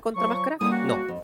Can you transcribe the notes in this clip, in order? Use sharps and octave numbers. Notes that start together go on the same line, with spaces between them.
F3 F#3 C#6
D3 G3 A#3 C#4 E4 D#6
F#4
F2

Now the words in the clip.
contra máscara? No.